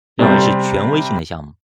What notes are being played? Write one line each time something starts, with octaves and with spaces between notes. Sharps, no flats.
C3 G3 C4 G4 D5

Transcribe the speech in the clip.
认为是权威性的项目，